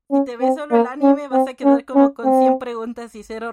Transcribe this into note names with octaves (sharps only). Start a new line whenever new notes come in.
C#4
C4
A#3
C#4
C4
C#4
C#4
C4